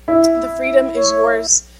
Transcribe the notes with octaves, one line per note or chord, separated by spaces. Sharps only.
E4
C#5